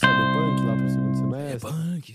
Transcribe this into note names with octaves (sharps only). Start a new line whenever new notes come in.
C2 C5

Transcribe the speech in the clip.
Cyberpunk lá pro segundo semestre. punk,